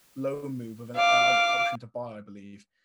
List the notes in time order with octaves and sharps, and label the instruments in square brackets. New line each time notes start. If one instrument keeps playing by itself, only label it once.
[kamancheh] F5 D6